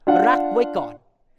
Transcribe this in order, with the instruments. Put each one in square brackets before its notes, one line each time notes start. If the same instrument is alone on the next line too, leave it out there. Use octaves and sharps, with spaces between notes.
[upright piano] D4 F4 F5 F#5